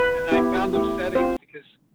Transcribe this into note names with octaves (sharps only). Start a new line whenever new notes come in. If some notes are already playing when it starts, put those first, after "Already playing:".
Already playing: B4
B3 E4 G4
A3 E4 G4
C4 F4 C5